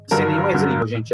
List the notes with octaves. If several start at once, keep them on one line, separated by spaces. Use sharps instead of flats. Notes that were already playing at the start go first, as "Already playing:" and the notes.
G2 D3 F#3 A#4
G2 D3 F#3